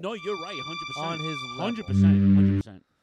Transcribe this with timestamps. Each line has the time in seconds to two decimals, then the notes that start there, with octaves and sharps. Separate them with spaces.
0.15 D6
1.86 G2